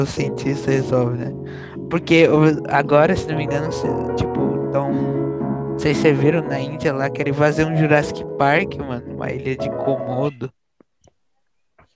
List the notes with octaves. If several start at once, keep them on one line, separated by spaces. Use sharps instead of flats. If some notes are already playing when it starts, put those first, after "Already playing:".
C#2 B2 G#3 C#4 F#4 A#4
E4 G#4
G#4
C#2 B2 G#3 C#4 D#4 F#4
E4
E2 C#3 F#3
E2 C#3 F#3 E4
D#4
E4
D#2 C#3 G#3 B3 E4
E4 G#4
D#2 C#3 G#3 B3
F#4 A#4
E2 B2 A#3 C#4
A#4 C#5
G#4 B4
E2 B2 A#3 C#4 F#4 A#4
F#4 A#4
C#2 C#3 G#3 C#4 E4
E4
C#2 C#3 G#3 C#4 D#4
E4
C#2 C#3 G#3 E4
E4
C#2 C#3 G#3 E4 G#4
F#4 A#4
B2 A#3 C#4 B4 D#5
B4 D#5
B2 A#3 C#4 G#4 B4
A#4 C#5
C#5
D#2 D#3 F#3 B4 D#5
D#5 F#5
C#5 E5
A#4 C#5
D#2 D#3 F#3 G#4 B4
G#4 B4
E2 C#3 G#3 C#4 A#4 C#5
E2 C#3 G#3 C#4
A#2 G#3 C#4 C#5 E5
B4 D#5
C#5 E5
C#5 E5
A#2 B4 D#5